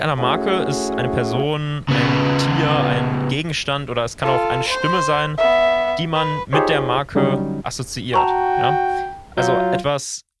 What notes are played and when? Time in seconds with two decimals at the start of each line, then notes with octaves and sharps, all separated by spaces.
0.18 A3 C#4 E4 F#4 G#4
1.89 C#3 B3
4.23 F4 A4
4.68 C5 C6
5.38 B3 E5
6.13 B4
6.53 D#4 F4 G4 G#4 C5 C#5
7.15 D3 F#3 G3 C#4 D#4
8.14 F#4 G5 A5 A#5 C#6
9.37 F#3 F4 G6